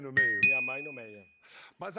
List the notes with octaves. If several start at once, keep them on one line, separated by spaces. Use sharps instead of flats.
A#6
D#7